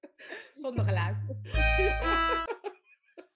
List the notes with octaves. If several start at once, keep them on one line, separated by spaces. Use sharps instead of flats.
G#2
A1 D#5 G5 G6
E4